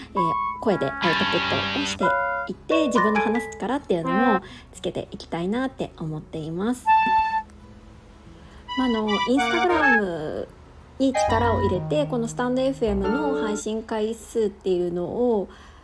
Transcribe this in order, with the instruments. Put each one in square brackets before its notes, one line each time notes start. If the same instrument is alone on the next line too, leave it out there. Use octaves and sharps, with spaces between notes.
[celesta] B5 [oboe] C#6
[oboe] C#4
[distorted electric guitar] G2 [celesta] B5 G#6 A6
[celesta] C#5 B5 F#6 [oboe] F5
[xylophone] B4 D5 D#5 C#6 E7
B5 C6 D6 F#6 A6 A#6
A4 G#5 A5 G#6 D7 D#7
B6
[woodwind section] C4
[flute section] A5
[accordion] B5
B5 D6
A#3 F#5 D6
E2 D#4 A#4
[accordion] A4 A5 [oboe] G#5
[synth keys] D#5 G5 G#5 C7
A#1 F#2 A#3 B5 A#6
D#3
B1
F#3 D4 A4 F6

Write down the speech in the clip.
えー、声でアウトプットをしていって自分の話す力っていうのもつけていきたいなって思っています。まあのインスタグラム に力を入れてこのスタンド FM の配信回数っていうのを